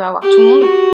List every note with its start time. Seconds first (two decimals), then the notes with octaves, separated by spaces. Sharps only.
0.22 G4
0.61 F#4